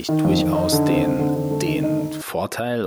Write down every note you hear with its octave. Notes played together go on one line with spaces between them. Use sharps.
D#3
F2
F2
D#4
D3
C4
D#4
D3
D3
A3
D#3
D#4
D#4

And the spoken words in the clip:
ich durchaus den den Vorteil